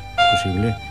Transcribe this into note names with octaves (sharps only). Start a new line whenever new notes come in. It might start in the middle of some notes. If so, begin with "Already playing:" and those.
F5